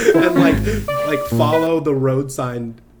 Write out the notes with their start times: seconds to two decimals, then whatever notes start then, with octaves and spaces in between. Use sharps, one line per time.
0.14 E4
0.36 C#4
0.52 G#1
0.88 D5
1.32 A#2
1.52 B4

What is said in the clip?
and like like follow the road sign